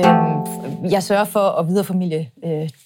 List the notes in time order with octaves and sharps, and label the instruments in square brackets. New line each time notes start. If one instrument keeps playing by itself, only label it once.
[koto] F3 A3 F#4 G4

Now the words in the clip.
Øhm, jeg sørger for at videreformidle øh,